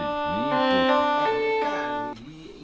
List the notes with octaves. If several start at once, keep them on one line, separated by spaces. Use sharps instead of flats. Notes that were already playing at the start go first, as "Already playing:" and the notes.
Already playing: D4
C4
D4
A4
D4